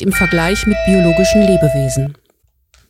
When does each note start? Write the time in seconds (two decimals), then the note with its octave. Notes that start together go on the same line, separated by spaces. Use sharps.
0.12 A1 G5 F6 A#6
0.71 E5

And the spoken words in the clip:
im Vergleich mit biologischen Lebewesen.